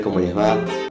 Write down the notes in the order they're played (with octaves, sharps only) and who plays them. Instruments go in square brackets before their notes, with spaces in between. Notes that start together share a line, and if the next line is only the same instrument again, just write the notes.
[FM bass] F3
[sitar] G4 [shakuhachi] G#4
[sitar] C4 D#4 A4 [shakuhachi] C5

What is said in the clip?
¿Cómo les va?